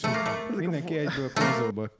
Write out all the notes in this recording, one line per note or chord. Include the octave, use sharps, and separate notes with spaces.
A3
A#3
A3
A3 A#3